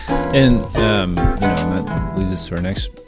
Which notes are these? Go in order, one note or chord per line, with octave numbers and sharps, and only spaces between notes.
E2 A#3 C#4 F4 B4
F4 G#4 A#4 D5 D#5
C4 C#4 F4 G4 A4
G#3 D4 B4 F#5
E3 G#3